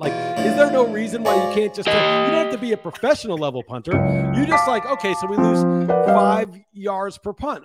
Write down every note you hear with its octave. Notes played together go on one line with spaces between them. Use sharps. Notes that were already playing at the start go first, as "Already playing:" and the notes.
E2 B2 F4
A2 D3 E3
G#2 F#4 C#5 D5 F5 G#5 A#5
G4 D#5
F#1 C#2 C#7
F5 A5 D6 B6
F3 C4
A#4 B4 D5 F#5
G3 B4 D#5 F5